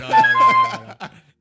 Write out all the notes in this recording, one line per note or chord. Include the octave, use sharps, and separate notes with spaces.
A5
G#6
C6